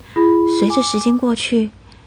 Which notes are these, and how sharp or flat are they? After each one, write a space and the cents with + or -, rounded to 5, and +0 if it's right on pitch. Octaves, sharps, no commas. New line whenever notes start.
E4 +40 G#4 +0 B5 +0
G#5 +0 D6 +0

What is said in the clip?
随着时间过去，